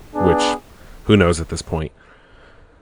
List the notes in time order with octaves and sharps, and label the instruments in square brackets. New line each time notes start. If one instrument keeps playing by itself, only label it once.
[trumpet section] B3 D4 G#4 B4